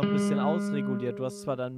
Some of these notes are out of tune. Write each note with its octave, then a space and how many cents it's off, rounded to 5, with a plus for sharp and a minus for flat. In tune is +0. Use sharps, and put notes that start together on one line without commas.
G#3 -45